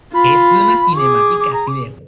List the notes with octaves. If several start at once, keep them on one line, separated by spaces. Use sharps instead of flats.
F4 B5
G#4 D6
D6
A#5
D6